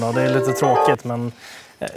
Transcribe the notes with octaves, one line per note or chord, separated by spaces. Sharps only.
E4 B4 D5
G4
F5
A#4 C5 D#5 F#5 C#6 D6
A4 A#4 C#5 D5 G#5 A5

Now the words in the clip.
Då. Det är lite tråkigt, men